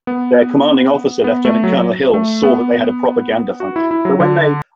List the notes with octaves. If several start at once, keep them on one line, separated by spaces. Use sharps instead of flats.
B3
B3
A3
F#3
A3
B3
F#4
E4
E4
F#3
D3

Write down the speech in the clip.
their commanding officer, Lieutenant Colonel Hill, saw that they had a propaganda function. So when they